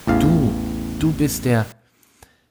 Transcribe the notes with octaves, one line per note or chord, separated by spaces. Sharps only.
A1 E2 F5